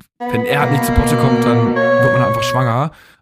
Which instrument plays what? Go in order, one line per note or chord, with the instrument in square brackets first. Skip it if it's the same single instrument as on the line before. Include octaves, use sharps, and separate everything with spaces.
[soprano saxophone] B3
[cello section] B2 [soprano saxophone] A#3
[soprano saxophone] C#5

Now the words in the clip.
wenn er halt nicht zu Potte kommt, dann wird man halt einfach schwanger